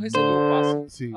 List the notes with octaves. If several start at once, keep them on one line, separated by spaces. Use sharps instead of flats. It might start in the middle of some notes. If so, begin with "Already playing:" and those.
D3 C5